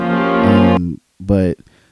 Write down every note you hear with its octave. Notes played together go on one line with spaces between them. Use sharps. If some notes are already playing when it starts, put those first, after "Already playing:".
Already playing: F3 A#3 C#4
G4
F4